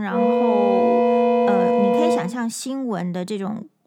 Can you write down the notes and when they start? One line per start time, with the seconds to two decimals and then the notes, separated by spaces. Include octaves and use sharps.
0.11 A#3 B4